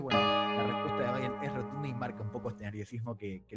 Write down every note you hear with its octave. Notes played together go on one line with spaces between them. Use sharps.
G#2 G#4 D5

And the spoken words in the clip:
Bueno, la respuesta de Biden es rotunda y marca un poco este nerviosismo que, que